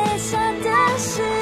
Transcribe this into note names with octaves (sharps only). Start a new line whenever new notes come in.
D6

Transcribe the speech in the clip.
下的诗